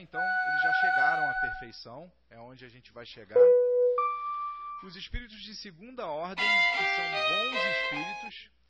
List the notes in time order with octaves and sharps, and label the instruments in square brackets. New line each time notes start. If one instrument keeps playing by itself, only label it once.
[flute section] F#5 F#6
[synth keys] B4
D6
[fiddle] F5 B5
G4 F5
D#5
C5 E5
G#5